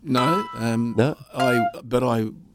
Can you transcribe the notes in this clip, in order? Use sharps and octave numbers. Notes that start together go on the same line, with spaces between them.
B5 E6
F5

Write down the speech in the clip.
No, um, No? I but I,